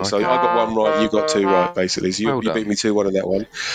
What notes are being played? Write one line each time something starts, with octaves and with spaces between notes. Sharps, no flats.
F3
D#3
D#3
F3